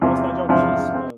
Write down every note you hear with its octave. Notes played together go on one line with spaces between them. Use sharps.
E2 C3 F3
E2 C3 F3
C4